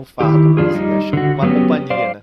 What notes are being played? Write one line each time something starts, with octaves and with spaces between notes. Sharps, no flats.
D#3 E4 G4
F2 E3 D4 F4 G#4
G3 D#4
D3 F#4
F#3 A3 B3 C#4 G4
C5 D5 F5